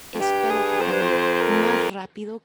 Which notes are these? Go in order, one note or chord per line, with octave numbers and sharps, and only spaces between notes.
F2
G2 G4
G#4
F2 C5
G2
F2
A#4